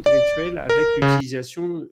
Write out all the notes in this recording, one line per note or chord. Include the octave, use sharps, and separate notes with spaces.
D5
A#4
C#3